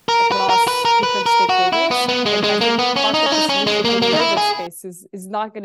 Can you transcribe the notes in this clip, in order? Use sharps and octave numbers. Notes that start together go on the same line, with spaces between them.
A#4
B4
A#4
B4
A#4
B4
A#4
F#4
E4
B3
B3
G#3
G#3
A#3
B3
C#4
D#4
C#4
D#4
C#4
G#3
A#3
A#3
D#4
E4
G#4